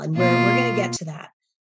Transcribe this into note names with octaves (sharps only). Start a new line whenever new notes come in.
B2 A#3 F4